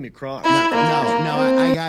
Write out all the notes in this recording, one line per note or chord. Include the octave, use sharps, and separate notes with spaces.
E4
A#3
A#3
C4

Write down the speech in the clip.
me Crocs. No, if that's no, no. I. I got,